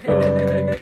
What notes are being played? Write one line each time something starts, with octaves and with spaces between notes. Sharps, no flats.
F#2 C#3 G3 B4 D5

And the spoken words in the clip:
cool. Very good